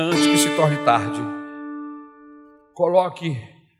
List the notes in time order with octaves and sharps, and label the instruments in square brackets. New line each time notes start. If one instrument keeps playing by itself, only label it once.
[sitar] D4 A4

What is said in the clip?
antes que se torne tarde. Coloque